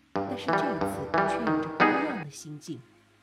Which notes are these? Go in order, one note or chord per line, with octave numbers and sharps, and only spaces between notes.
G2
E3 G3
G2
E3 G3
D#3
G3 B3 D#4 G#4